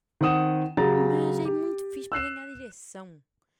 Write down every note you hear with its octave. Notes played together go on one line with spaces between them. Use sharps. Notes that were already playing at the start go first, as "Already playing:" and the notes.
D#3 C4 F#5 D#6 E7
C#3 F#3 G4 G#4 A#5 A6
G4
E6 F#6 C7 E7